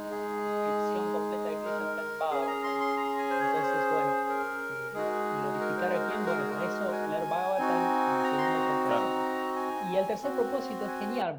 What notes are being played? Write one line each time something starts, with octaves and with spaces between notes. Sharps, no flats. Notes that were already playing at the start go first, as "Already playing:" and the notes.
Already playing: G#3 D#4
G#4
A#4
C#4 G#4
G#5
A#5
C6
C6
A#5
G#5
C5
C#5
C#5
C5
A#4
G#3 D#4 F#4 G#4
A#4
C5
A#4
G#4
A#4
G#4
A#4
G#5
C4 D#4 F#4
G#5
A#5
C6
A#5
A#5
G#5
C4 F#4
G#5